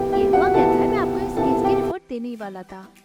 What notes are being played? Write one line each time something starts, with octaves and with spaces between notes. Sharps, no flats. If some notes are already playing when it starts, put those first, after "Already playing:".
Already playing: C3 E3 B3 G4 A4 G5
G4 G5
F#4 F#5
C3 E3 B3 A4 A5
C3 E3 B3 A4 A5
G4 G5